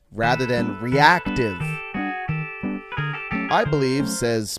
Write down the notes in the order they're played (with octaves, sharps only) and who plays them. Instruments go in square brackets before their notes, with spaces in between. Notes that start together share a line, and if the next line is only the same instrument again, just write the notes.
[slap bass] D#3 [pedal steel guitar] A4 B4
[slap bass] G3 B3 D4
[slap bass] D#3 [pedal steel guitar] A4 B4
[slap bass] G3 B3 D4 [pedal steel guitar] A4 B4
[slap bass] D#3 [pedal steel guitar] G4 A4
[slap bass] G3 B3 D4 [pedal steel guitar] F#4 G#4
[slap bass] D#3 [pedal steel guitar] G4 A4
[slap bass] G3 B3 D4
[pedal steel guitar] B4
[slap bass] D3 [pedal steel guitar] G#4 A#4
[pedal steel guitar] G4 A4
[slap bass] F#3 A3 C#4 [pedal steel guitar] G4 A4
[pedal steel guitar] G#4 A#4
[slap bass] D3 [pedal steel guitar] A#4 C5
[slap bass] F#3 A3 C#4